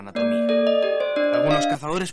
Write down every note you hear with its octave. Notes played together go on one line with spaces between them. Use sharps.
A#3 D5
A4 D5
D#5
G4 D5
C5
D4 D5
D#5
D4 F5